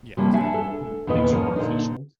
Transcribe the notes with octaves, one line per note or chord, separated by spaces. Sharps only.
C3 F3 G3 A#3 C#4
D4 E5 F#5 G#5
A4
E2 A#2 D#3 B4 D#5
F3 C#4 A#4
A#2 D3 D4 D#4